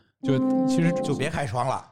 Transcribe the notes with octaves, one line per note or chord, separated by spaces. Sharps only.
D3 G#3 C4
D3 F3 G#3 C4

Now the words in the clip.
就其实就别开窗了。